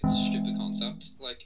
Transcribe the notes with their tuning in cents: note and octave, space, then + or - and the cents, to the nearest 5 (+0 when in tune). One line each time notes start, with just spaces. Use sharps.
E3 +0 G#3 +0 C4 -40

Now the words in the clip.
it's a stupid concept, like